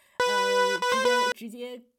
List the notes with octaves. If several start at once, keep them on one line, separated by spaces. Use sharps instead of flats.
B4
B4
C5
B4